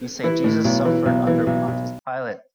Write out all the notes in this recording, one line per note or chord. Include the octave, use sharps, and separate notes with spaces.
E3 E4
A2
B1
E3
B1
E3
B1
B1